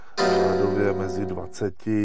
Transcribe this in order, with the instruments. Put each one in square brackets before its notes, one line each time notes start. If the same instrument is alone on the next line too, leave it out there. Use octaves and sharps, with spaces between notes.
[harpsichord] F#3 A3 B3 D#4 F4 G4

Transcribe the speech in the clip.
řádově mezi 20